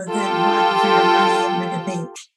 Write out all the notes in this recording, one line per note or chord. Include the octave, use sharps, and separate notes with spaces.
F4 G4 A4 G5